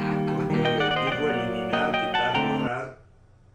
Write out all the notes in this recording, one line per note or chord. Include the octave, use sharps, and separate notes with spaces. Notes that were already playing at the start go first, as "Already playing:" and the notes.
Already playing: D#3 G3 A#3
D#3 G3 A#3
D#5 G5
D5 F#5
D5
C5 D#5
G5
F#3 A#3 D5 F#5
F#3 A#3 D#5 G5
D#5 G5
F#5 A5
D3 A3 C4 G5 A#5